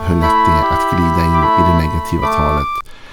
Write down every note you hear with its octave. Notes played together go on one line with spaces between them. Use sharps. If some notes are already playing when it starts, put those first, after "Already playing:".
Already playing: A3
E4 B5
G4
E4
D6
A3 B5
A3
A3 D6